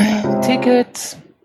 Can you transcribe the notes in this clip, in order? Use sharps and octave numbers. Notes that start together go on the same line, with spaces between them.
C#2 C3